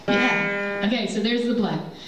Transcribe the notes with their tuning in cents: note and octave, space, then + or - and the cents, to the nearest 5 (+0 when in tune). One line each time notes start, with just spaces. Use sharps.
G3 +45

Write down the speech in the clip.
Yeah. Okay, so there's the blood.